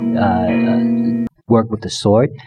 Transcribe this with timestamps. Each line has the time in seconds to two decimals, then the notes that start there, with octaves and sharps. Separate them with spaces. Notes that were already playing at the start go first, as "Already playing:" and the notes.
Already playing: B2 A#3 E4 B4
0.47 B2 A#3 E4 B4